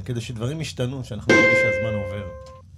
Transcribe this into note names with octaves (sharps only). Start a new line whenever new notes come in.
C5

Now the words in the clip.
כדי שדברים ישתנו, שאנחנו נרגיש שהזמן עובר.